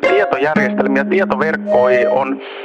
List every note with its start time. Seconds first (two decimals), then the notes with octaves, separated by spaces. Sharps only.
0.04 C5 C#5 F5
0.56 G#3
1.67 D#5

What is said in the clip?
tietojärjestelmiin ja tietoverkkoihin on